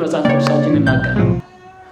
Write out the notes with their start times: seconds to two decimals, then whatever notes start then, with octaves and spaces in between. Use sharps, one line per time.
0.25 C#3 A#3 C#5 D5 G5
0.70 A2 E3
0.87 B1 G6
1.16 A2 C3 F3 G#3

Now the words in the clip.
መጽሐፍ ቅዱሳችን ይናገራል።